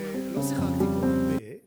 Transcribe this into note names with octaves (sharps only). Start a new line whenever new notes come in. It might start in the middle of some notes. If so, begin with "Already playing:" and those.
Already playing: G3
C4
C#3
F2
G3
C4